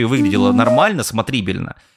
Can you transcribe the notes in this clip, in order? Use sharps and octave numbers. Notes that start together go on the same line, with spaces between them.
D4
B3
D#5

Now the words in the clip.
и выглядело нормально, смотрибельно,